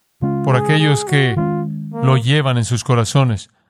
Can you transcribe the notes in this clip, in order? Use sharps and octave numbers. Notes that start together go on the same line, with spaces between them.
C#3 G#3 C#4 F4
G#4
G#4
F#4
D#3 G#3 C#4 F4
A#3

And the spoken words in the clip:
por aquellos que lo llevan en sus corazones.